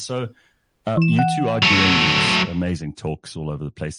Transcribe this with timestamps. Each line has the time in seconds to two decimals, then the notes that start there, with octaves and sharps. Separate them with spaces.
0.97 E3 E7
1.19 F#5
1.63 F#3 A3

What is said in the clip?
So uh, you two are doing these amazing talks all over the place.